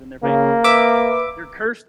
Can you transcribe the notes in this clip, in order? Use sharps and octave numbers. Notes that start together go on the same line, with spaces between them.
C#3 A#3
B4 E5 D6